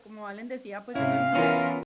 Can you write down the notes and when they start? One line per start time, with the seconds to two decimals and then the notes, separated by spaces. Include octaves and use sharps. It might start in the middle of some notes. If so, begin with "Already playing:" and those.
0.95 G#2 C3 C#4 E4 F5
1.33 E3 B3 C#4 F4 A#4